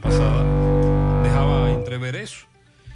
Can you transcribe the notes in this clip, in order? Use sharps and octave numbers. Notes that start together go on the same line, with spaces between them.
G1 G2